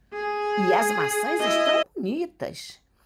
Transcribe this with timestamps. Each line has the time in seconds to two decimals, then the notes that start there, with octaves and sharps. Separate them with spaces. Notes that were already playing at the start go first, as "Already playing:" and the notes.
0.13 G#4
1.40 E4 D#5